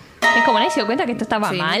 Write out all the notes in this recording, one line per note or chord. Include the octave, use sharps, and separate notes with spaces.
D#5 E5 A#5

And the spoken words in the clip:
Es como nadie se dio cuenta que esto estaba Sí, mal.